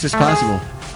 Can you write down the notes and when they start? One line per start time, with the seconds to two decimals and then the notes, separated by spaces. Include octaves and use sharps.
0.13 A3
0.21 C4
0.28 G#4